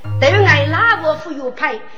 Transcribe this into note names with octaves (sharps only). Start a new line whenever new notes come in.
G#2 F6
G#2
D#3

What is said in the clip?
都爱拉我富裕派，